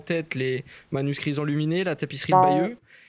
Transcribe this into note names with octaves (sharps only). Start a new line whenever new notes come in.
F#3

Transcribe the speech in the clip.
tête les manuscrits enluminés, la tapisserie de Bayeux,